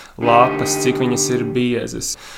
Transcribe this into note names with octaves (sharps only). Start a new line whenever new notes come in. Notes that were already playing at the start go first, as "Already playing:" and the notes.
D3 D#4 G4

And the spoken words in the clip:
lapas, cik viņas ir biezas.